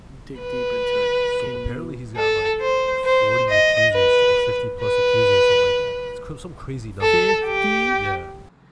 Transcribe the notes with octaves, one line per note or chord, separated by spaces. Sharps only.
B4
A4
C5
C5
D#5
B4
B4
A4
G4